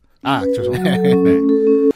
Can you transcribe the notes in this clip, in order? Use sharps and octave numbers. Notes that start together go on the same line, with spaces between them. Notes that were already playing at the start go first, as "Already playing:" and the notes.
C#4
B4
F#4
F#3
A4
C#4
A3
A4
C#4